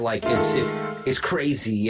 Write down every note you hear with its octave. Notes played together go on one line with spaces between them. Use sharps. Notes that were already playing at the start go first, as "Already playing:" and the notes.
D#3 G#3 A3 F4 A4